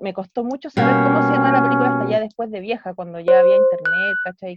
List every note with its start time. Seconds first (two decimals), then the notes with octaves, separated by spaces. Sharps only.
0.77 B2 G3 A#3 C#4
3.28 C5
3.85 F#6